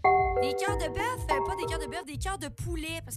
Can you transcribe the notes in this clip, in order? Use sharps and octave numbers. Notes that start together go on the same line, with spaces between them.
G4 F#5
B4
E4
E4
G4 A#5
A#4